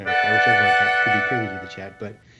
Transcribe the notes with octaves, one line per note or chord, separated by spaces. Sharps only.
A4 B4 D5 E5 F#5